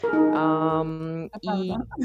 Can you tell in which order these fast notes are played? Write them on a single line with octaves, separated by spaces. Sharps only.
A#4 G#4 D#4